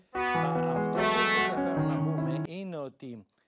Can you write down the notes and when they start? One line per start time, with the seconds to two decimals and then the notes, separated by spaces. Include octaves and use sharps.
0.14 B3 F#4
0.35 E3
0.55 B3
0.76 G#3
0.96 F#3 A3
1.16 F#3
1.37 F#4
1.57 C#4
1.77 D#3
1.98 D#3
2.18 E4